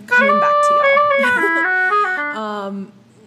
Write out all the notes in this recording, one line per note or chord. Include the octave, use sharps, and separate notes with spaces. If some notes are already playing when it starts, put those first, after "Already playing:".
B4
C#5
D5
C#5
D5
C#5
B4
E4
F#4
G#4
F#4
D4